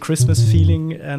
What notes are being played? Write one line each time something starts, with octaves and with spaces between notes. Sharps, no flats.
B2
G2
A#2
A2
F#2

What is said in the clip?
Christmas-Feeling äh,